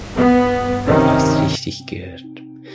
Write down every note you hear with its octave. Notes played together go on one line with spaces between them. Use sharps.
B3
C3 D#3 C#4